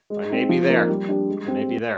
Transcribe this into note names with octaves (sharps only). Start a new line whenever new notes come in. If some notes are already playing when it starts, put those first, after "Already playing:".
G#3
C4 D#4
F3
A#3 D#4
G3
D4 G4
G#3
C4 G4